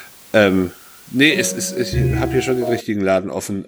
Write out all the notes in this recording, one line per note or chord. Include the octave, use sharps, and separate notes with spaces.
F#3 G3 A#4 C#5
D2 C3 F4 G#6 B6 D#7
E4 F4 F#5
E4 F#4 A#4 D#5 F5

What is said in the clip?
Ähm, nee, es ist, ich habe hier schon den richtigen Laden offen.